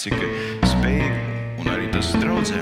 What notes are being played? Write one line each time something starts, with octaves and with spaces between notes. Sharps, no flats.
A2
B1
A#2
A2
E2
A3
G#3